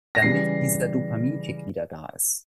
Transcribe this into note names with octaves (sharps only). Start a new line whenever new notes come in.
A#6
C#3 E3 G3 C7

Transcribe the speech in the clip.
damit dieser Dopaminkick wieder da ist.